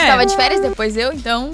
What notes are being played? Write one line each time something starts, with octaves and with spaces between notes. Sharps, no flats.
G4